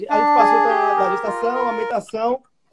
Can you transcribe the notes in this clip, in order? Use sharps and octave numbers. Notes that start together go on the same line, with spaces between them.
D4
G#4
G4
A#4
F4
A#4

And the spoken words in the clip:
A gente passou então da gestação, amamentação.